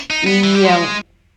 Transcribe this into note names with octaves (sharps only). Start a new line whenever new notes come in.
D#4
B3
E3
G3
G#3